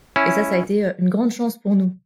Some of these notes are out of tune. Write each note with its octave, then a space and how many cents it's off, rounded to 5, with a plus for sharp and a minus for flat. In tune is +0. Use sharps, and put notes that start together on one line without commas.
C#4 +0 E4 +0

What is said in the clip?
Et ça, ça a été euh, une grande chance pour nous.